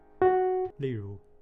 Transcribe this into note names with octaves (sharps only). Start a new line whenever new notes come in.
F#4